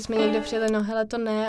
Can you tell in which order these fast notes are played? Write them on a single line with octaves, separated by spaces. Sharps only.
A4 D4 G#4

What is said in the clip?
jsme někde přijeli, no hele, to ne.